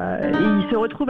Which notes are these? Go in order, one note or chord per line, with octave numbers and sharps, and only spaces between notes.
D3
D#4
D4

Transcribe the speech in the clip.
et il se retrouve